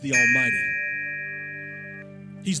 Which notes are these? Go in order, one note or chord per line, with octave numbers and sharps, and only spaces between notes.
G#6 A#6 D7 D#7